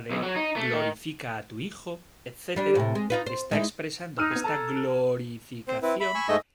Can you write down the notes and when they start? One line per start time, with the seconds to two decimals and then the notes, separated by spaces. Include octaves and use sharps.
0.11 B1
0.23 F#3
0.36 D#4
0.57 A3
0.73 D#3
2.56 G3 D4 G4
2.75 A2 C3
2.95 G#3
3.10 D#4 F4 B4
3.26 C5
3.51 G#3 D#4 E4
4.18 D#4 E6 F6 D#7
4.31 B3 G#6
4.44 A4 A5 A#5
5.68 C4 C5
5.82 C4 E4 B4
6.00 E5 B5
6.14 G#5 C#6 E6
6.29 G#2 A3 D#5